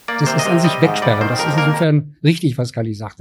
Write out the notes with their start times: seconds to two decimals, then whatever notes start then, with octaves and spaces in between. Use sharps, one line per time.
0.08 A#3 D5
0.26 C3 C5
0.39 D#5
0.46 C3
0.64 G3 D#5
0.83 G#2
1.02 G3 D5
1.21 D#3 C5
1.39 F2 A#4
1.58 A#3 A#4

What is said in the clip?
Das ist an sich wegsperren. Das ist insofern richtig, was Kali sagt.